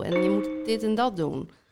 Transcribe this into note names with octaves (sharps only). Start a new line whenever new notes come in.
D#4 C5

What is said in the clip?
En je moet dit en dat doen.